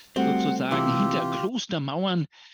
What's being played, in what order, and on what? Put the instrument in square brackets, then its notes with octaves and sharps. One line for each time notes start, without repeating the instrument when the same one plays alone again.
[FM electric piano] G3 A3 F#4 [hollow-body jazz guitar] C4 [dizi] F#5
[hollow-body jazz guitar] C3 E3 [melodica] F4 G4 [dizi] E6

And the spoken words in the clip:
sozusagen hinter Klostermauern